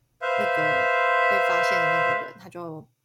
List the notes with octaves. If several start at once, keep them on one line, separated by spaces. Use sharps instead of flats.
B4 C5 E5 F5